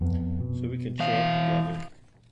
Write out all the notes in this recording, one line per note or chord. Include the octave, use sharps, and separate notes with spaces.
F2 B3
B2
E3 F5